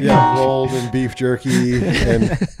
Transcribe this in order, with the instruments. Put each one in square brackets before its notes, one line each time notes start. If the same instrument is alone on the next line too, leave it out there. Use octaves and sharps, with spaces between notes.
[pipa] G3 C4 D#4 F#4